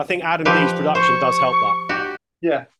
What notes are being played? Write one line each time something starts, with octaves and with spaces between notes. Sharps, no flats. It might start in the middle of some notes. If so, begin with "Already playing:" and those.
F3 G4 B4
C5 C#6
F#4 G4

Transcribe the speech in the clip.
I think Adam D's production does help that. yeah,